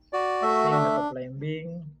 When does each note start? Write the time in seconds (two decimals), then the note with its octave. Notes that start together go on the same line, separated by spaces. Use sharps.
0.13 F#4 D5
0.42 A3 E5
0.71 D4 E5